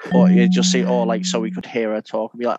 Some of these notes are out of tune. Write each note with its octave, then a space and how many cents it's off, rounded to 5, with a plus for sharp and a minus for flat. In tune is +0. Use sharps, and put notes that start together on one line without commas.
F#3 -20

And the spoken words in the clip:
But you just see, or like, so we could hear her talk and be like,